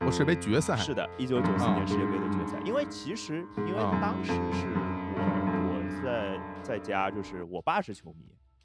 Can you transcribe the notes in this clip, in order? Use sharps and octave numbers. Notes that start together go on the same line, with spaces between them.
F2
G2
F#2
G2
F#2
G#2
G#2
F#2
F2
F#2
F#2
G2
F#2
G2
F#2
F2